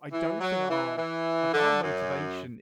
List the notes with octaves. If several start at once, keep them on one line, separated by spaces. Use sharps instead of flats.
E3
F#3
E3
E3
D3
F#2